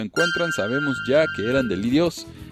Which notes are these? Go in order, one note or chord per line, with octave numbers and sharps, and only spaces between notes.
F6 G6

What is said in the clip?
encuentran sabemos ya que eran del dios